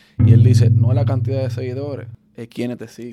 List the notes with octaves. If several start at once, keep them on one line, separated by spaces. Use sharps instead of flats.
G#2 B2